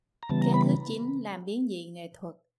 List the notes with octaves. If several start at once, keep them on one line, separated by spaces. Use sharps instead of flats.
A#5
C#3 E3 G3 B3 A5
A#5
B5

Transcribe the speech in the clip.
Kế thứ 9 làm biến dị nghệ thuật.